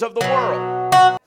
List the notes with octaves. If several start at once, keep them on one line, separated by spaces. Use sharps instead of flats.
B2 F#3
F#4